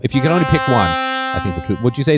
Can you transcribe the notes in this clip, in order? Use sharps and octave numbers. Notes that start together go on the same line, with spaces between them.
C4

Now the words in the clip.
if you can only pick one, I think the truth. Would you say